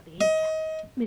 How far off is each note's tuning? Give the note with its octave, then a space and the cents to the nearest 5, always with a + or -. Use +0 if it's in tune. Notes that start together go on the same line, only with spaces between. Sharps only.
D#5 +25